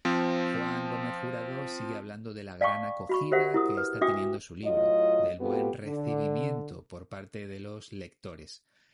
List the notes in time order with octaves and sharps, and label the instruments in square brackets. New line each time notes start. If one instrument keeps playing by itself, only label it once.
[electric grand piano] F3 C4
[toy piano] D5 F5 G5 A5 C#6 D6
F#4 B5 C#6
G4 A#4 C5 E5 F#5
E4 A#4 D#6
B4
D4 F#4 E5 G5 D6 D#6
[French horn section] A2 F#3 F4 D#5
B2 B3 C4 F4 G4 A4
D3